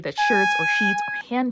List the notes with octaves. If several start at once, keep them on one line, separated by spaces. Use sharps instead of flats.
G#5